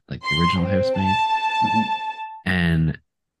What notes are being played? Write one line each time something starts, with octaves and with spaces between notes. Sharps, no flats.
C6
C4
A5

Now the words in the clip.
like the original housemaid. Mhm. And